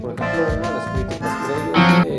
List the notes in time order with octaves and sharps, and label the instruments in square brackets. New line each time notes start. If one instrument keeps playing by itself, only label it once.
[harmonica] F3 C4 [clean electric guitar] D5 E5
[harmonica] F4
[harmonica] F3 G#3 A5 [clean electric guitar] C4
[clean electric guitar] D3 C4 [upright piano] F3 [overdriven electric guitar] F#3 [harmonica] G#5